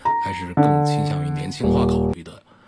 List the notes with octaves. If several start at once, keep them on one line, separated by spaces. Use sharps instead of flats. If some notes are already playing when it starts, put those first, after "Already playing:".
A#5
D3
D#1